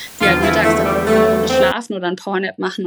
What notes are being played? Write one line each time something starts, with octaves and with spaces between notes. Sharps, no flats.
E2 D3 F3 F4
E4
A3
G3
A3
C4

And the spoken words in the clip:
die halt mittags dann irgendwie mal eine Runde schlafen oder ein Powernap machen.